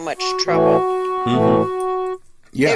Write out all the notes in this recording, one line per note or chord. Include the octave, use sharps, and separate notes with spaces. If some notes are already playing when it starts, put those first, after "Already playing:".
F#4
A2 E3 A3 F#4
A2 E3 A3